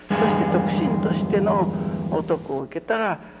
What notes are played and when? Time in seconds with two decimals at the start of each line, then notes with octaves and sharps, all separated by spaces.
0.10 E2 G2 G#3 G#4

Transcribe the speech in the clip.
そして特進としての男を受けたら